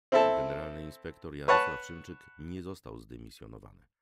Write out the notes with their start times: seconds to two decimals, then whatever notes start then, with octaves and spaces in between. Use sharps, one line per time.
0.12 C4 E4 A4
1.48 B4 C#5 F#5 A5